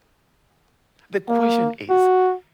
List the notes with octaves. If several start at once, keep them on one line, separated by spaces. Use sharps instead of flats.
A#3
F#4